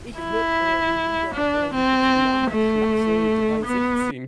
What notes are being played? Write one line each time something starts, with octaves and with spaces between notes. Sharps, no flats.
E4
D4
C4
A3
B3